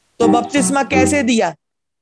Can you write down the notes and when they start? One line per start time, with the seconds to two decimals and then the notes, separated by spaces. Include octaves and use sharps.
0.20 A2 E3 A3 D#4 G4
0.56 B2 F#3 A3
0.91 F#2 E3 G3 D#4 G4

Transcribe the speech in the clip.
तो बपतिस्मा कैसे दिया?